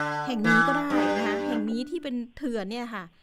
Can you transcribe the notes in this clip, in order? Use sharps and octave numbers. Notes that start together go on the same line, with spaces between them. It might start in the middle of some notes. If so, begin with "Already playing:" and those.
Already playing: D3
E3
G2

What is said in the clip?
แห่งนี้ก็ได้นะคะแห่งนี้ที่เป็นเถื่อนเนี่ยค่ะ